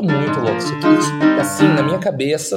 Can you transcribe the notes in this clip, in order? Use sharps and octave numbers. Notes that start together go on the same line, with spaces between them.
G3 D4
G#2
F3 A#3
D3
F3 G#3 D#4
D3
G3 C4 D#4
G2
D#3 G3 D4
G#2